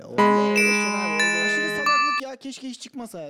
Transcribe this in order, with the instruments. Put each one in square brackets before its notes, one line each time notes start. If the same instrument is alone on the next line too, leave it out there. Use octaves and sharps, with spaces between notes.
[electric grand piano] G#3 B5
[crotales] D7 E7
A6
D6